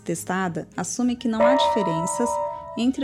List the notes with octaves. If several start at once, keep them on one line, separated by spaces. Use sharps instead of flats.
D5 E5 A#5 B5